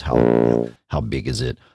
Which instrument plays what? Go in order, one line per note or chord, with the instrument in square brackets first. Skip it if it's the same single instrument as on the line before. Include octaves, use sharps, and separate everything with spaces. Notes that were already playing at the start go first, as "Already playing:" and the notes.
[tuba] A#1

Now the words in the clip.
How you know how big is it?